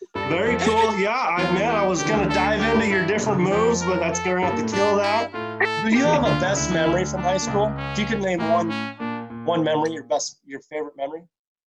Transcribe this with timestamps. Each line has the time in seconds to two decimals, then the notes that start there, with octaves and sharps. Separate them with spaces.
0.15 G2 G3 A4
0.30 G2 G3
0.46 F2 F3 A4
1.37 E2 E3 F4
1.67 G4
1.98 D3 G4
2.05 E3
2.13 D2 D3
2.29 D2 D3 A4
2.59 D2 D3 G4
2.74 G2 G3
2.90 G2 G3 E4
3.15 A#2
3.24 C#3
3.33 D3
3.42 E3
3.51 F2 F3 G4
3.81 A#4
4.11 A4
4.42 G2 G3 A4
4.52 A#2 A#3
4.63 A2 A3
4.72 G2 G3 D4
5.03 E4
5.33 A2 A3 F4
5.64 A4
5.94 A#2 A#3 G4
6.04 E2 E3
6.15 D2 D3
6.25 D2 D3 F4
6.36 A#2
6.45 C#2 C#3
6.56 D2 D3 E4
6.71 E2 E3
6.86 D2 D3
7.16 D4
7.42 A#2
7.47 C#2 C#3
7.77 C#4
8.38 A2 A#3
8.69 C#4
9.00 A#2 D4
9.30 A#2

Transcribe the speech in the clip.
Very cool. Yeah, I man, I was gonna dive into your different moves, but that's gonna have to kill that. Do you have a best memory from high school? If you could name one, one memory, your best, your favorite memory.